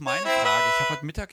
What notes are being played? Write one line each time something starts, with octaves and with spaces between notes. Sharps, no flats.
C#5
C4 E4
B4 E5